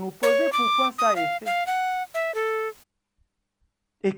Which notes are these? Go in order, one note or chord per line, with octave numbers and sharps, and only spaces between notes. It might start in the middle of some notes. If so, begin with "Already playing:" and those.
C#5
D6
D#6
F5
F5
F#5
E5
A4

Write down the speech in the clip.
nous poser pourquoi ça est fait. Et